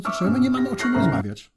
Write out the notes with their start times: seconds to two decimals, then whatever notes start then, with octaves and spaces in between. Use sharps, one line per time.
0.05 E5 C#6 D6 E6 F6
0.24 B2 C4 C#4
0.54 G4 A#6
0.79 C#6 F6 F#6 A#6 C7
0.94 C2 F#2 A2 C#4 C5 A#5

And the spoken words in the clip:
co trzeba. My nie mamy o czym rozmawiać.